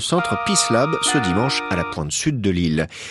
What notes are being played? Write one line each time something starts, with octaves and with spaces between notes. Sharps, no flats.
A#4 F5 D6 D#6
D4 F4 F#5